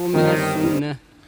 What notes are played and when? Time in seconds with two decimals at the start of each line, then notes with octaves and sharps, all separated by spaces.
0.14 G1 G2 D3 D#3 G3 C4
0.64 D3 G3 C4